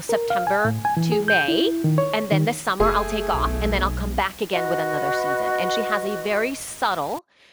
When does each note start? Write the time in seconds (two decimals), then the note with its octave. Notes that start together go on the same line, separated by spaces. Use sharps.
0.09 A#4
0.30 F5
0.47 G#5
0.65 A2
0.85 G#5
0.97 E3
1.12 G#4
1.28 G6
1.48 E4
1.84 D#3
1.98 C#5
2.31 D#3
2.80 F#1 A3 G#4
3.33 B1
4.51 F#4 B4 D#5